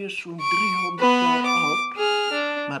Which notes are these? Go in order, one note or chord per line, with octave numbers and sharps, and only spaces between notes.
C#6 D7
B3 B4
D6
G#4 F6
D4